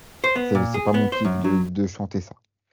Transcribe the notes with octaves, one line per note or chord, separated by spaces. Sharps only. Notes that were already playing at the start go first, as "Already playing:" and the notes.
C5
B3
A#2
G#4
B3
C5
F#2
F#3